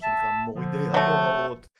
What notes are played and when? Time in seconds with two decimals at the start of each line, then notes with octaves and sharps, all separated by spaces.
0.03 E5 A5
0.54 D3 F3
0.94 F#3 A3